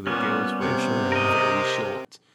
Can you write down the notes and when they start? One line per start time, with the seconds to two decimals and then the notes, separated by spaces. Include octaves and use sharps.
0.07 A#2 G3 B3 C#4
0.61 C3
1.12 A#4 D#5